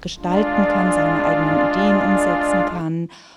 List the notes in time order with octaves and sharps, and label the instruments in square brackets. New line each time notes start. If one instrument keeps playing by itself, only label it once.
[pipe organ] G#3 D4 F4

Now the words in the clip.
gestalten kann, seine eigenen Ideen umsetzen kann